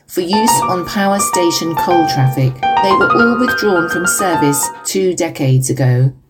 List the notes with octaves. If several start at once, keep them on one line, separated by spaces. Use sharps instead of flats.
A5
A#5
D6
D6
A#5
A5
G5
G5
A#5
C6
F6
D#6
F6
G6
F6
G6
F6
D#6
A5
A#5